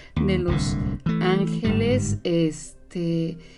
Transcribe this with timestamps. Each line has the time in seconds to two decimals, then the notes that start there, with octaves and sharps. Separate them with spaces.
0.16 D#2
0.48 D1 C2 A#2 D3
1.06 E3 A3
1.64 G1 G#2 G3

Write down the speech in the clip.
de los ángeles. Este